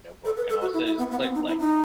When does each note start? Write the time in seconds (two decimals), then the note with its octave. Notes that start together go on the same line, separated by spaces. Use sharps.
0.25 A4
0.37 B4
0.49 A4
0.62 F#4
0.73 E4
0.86 E4
0.98 B3
1.11 B3
1.22 C4
1.35 D#4
1.48 E4
1.60 D#4